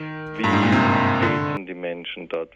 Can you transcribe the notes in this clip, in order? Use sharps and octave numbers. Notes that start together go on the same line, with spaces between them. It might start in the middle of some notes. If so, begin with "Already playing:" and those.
Already playing: D#3
G2
G#2
A#2
C3
D3